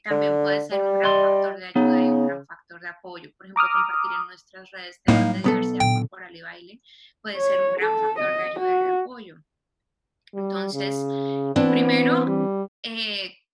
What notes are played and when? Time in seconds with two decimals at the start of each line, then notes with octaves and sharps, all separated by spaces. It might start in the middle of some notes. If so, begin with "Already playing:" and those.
0.10 D3
0.72 G3
1.04 D5 D#5 C6
1.76 C#3 B3 D#4
3.56 A#5 D6 D#6 F6
5.08 A2 F#3 G3 A#3 D#4 F5
5.44 B1 B3 A4
5.80 A#2 D3 G5
7.36 C#5
7.80 A4
8.19 D#5
8.59 F#4
10.34 G3
10.74 C#3
11.56 E3 B3 C4 D4
12.27 G3